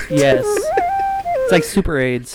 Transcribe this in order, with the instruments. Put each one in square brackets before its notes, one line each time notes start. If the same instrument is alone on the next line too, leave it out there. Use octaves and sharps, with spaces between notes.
[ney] C5
C#5
C5
G#4
G4
D#5
G5
F5
G5
F5
C5
A#4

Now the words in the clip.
Yes, it's like super AIDS.